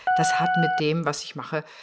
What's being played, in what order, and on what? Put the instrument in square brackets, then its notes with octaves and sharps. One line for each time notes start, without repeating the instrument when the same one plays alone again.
[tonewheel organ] F#5